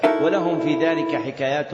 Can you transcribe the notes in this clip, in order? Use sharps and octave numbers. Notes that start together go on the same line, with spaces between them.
D#4 E4 F#4 A4 A#4 E5